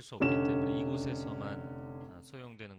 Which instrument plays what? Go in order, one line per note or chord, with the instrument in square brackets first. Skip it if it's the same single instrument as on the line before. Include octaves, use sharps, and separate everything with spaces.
[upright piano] F1 D3 C#4 E7